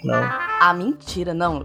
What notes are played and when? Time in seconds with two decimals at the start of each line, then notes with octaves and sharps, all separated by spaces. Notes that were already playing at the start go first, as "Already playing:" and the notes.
0.12 D4
0.21 B3
0.30 C4
0.38 F4
0.47 A4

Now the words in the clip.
Não. Ah, mentira, não.